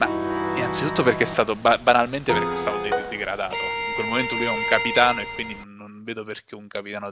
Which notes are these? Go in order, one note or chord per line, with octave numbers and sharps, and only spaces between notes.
G2 E3 D#4 E4 F#4
F2 B3 F4 G#4 A4 A#5 F6
B4 D#5 F#5
A#4 C7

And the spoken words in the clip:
Innanzitutto perché è stato ba- banalmente perché è stato de- degradato. In quel momento lui è un capitano e quindi non, non, vedo perché un capitano